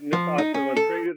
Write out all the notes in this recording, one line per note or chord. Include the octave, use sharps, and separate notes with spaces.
F3
D#4
C#4
A4